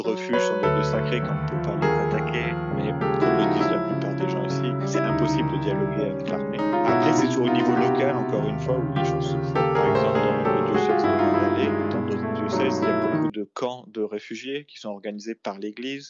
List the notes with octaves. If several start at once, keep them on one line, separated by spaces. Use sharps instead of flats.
F#3
F#3 B4 C#5
D2 A4 B4
D2
D#2
F3
D#2 G#4 A#4
D#2
F3
C#3
G#3 G4 A4
E4 F#4
F3
D#4 F4
F#3 E4
C#3
F#3
C#3
G3
E4
D2 D#4
D#4
D#3
G3
C#4
G#3
C#4 D#4
D#4 F4
B2 E4 F#4
D#4 F4
C3 E4
B3 D#4 F4
F4
F#4
C3 F4 G4
C3
D#2
C#3
D#2 F4 G4
C#3
A#3 G4 A4
G#4 A#4
A2
A#4 C5
D4 G#4 A#4
F#3 G4 A4
G#3 F#4 G#4
F4 G4
G2 E4
D#4 F4
G2 E4
G#3
B2
A3
F#3 D#4
A3 E4
E4
D#3 D#4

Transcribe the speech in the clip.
refuge sont des lieux sacrés, qu'on ne peut pas les attaquer. Mais comme le disent la plupart des gens ici, c'est impossible de dialoguer avec l'armée. Après, c'est au niveau local, encore une fois, où les choses se font. Par exemple, dans le diocèse de Mandalay et dans d'autres diocèses, il y a beaucoup de camps de réfugiés qui sont organisés par l'Église.